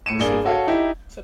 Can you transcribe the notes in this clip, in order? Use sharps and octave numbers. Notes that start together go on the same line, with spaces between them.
A2 C#7 D#7 E7
G2 A#3 G#4 D5 G7
F#4 A4 C#5 F5
D#4 E4 G4